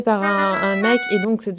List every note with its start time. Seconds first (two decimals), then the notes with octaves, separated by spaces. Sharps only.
0.22 D#4 D#5
0.37 D4
0.52 E4 E5
0.83 F#4 F#5